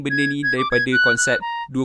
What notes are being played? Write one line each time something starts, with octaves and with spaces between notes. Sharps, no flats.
G#6
G#6
D6
G#6
F#6
F#6
A#5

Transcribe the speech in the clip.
benda ni daripada konsep dua